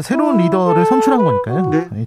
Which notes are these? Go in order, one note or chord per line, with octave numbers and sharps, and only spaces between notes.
E4
A4
B4
F#4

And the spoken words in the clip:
새로운 리더를 선출한 거니까요. 네. 네.